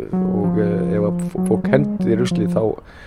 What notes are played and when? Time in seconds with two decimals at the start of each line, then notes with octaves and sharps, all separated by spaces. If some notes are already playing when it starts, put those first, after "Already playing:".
0.13 F#3
0.44 F3
1.38 F#3
1.64 F#3
1.68 G#3
1.99 F#3
2.31 F3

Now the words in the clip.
og ef að fólk hendi rusli þá